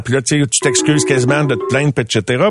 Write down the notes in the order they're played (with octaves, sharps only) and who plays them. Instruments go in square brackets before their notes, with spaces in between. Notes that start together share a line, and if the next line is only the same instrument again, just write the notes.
[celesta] F#4
D#4
D#4
F#4
F#4
D#4
F#4
G4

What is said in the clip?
Puis là, tu sais, tu t'excuses quasiment de te plaindre, puis etc.